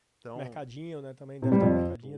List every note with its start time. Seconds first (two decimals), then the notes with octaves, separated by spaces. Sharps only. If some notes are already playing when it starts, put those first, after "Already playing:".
1.42 C3
1.52 G3
1.61 F2